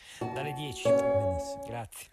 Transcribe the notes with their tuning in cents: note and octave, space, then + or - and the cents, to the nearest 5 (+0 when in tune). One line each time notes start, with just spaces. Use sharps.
F#4 +20 A5 -25
C#4 +0 C#5 +25